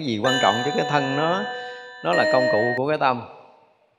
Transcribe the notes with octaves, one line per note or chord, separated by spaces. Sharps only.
B3 G6 A6 F#7
D#4 A#6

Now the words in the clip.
gì quan trọng, chứ cái thân nó nó là công cụ của cái tâm.